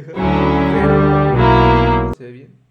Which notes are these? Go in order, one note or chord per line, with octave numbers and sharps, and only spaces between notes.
D2 D3 F#3 C#4 E4
D2 D3 G3
B1 B2 F#3 A#3 E4